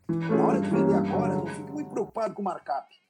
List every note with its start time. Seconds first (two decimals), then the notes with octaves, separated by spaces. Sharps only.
0.09 E3
0.29 A3 C#4 F4 G#4
0.51 G2
0.71 E3 G3 A#3 C#4
0.93 G2
1.13 D3 F#3
1.34 G#3